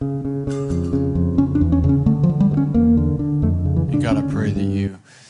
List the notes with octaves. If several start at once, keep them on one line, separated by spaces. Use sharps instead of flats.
C#3
C#3
C#3
F2
C#3
F2
C#3 C#4
D4
E2
C#4
C#3
C#4
D3 A3
F3
D3
G3
G2
C#4
E2 A#3
D3
D3
F2 A3
C#3
E3
C#3
D4
D3 C#4
G2
G2